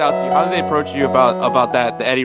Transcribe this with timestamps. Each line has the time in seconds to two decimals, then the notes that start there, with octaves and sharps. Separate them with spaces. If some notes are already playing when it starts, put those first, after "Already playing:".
Already playing: B4 D#5
0.09 F#3 E5
0.31 F#5
0.55 F#2
1.00 F#3 E5
1.47 E3 G#5
1.71 F#5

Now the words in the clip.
out to you? How did they approach you about about that the Eddie